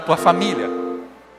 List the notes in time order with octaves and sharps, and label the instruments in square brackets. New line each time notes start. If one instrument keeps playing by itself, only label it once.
[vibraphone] C4 F4 A4 A#4 F5 D#6